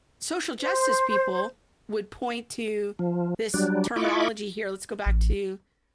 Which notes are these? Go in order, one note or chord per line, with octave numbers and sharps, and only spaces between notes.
C5
F3
F#3 G3 D4
E4 F4 D#5 B5 C#6 D6
A1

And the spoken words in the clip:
social justice people would point to this terminology here. Let's go back to